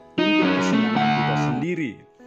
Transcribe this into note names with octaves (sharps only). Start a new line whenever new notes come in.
D#4
F#3 C#4
A3
D2 F#5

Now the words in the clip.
untuk kesenangan kita sendiri.